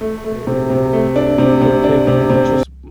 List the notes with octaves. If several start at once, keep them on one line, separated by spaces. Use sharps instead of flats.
A3
A3
C3
C3
A3
D4
C3
C3
D4
C3
C3